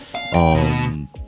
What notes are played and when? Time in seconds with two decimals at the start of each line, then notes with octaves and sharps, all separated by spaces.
0.15 F5
0.35 G5
0.55 B2